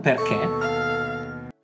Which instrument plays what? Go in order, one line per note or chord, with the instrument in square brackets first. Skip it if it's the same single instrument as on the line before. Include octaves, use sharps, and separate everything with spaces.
[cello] D#2 B2 [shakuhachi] A4 [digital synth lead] C#6
[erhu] F5 [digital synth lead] F6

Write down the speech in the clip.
perché,